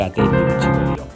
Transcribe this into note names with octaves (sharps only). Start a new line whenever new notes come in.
C#2 C3 F3 A#4
C5
C5
C#2 C#3 F3 C5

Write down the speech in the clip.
ateri utxiko dio.